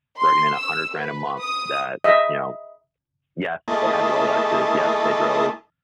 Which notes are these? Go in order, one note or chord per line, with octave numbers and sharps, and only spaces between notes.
C6
E6
B4
D#6
D#5 E5
A3 A#3 E4 G#4 D#5 A5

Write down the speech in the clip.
bringing in a hundred grand a month that, you know, yes, they had Rolexes. Yes, they drove